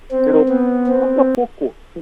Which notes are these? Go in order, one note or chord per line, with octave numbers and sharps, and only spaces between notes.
C4
B3
C4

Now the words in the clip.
pero poco a poco